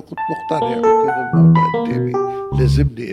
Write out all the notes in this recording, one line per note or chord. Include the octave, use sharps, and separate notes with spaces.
A5
A#3
A4
F#5
E2
B5
A#3
B2
G4
C#2